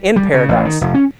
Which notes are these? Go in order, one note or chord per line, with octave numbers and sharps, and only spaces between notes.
G3
C#3
A1
D#3
F1
C#4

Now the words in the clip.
in paradise.